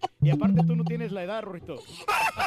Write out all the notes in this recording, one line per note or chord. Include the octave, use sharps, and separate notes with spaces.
D3
D4
G3
E3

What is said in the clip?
Y aparte tú no tienes la edad, Rorito.